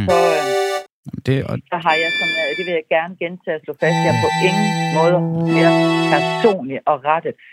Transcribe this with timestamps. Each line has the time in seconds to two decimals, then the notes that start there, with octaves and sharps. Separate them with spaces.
0.09 G4 D5 F#5
1.89 A6 D7
3.83 E3 G5 A5 B6
4.31 E3
5.47 E4 F#4 E5 A5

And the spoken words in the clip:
så... Øh, det, og... så har jeg, som jeg, det vil jeg gerne gentage at slå fast, jeg ja. på ingen måde været personligt og rettet.